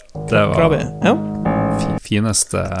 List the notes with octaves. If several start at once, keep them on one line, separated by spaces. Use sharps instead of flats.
G#1
G#1
G#2
A1